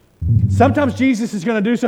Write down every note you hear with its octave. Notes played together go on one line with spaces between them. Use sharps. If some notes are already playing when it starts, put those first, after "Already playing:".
E2
A#2
F#2
G2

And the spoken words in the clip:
Sometimes Jesus is going to do so.